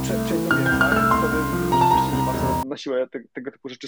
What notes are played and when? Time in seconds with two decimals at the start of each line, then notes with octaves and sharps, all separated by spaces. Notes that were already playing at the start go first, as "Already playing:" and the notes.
Already playing: C2
0.09 A3
0.31 E3
0.51 C3 F6
0.66 G6
0.72 C2
0.81 F6
0.92 A3 F6
0.96 E6
1.11 C2 C6
1.32 C2
1.53 F3
1.72 C3 A#5
1.81 A5
1.91 C2 A#5
2.13 C2
2.34 E1